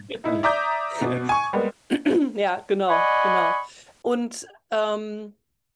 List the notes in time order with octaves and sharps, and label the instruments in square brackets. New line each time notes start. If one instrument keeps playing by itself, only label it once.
[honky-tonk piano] D#4 E4
D5 E5 A#5 D6 D#6 G6
B2
G#5 C#6
G3 G#3 A#3 B3
[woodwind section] D5 D#5 F#5 G#5 B5 C#6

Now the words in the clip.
alle. Ähm. Ja, genau, genau. Und ähm,